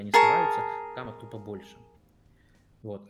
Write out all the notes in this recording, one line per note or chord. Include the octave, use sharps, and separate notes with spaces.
G#4 A#4 A5 C#6